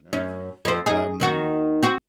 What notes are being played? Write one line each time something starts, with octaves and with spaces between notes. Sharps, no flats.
F#2 C#4
F2 C5
D#4 G#4
D#2 D#3 F#4
C4 F#4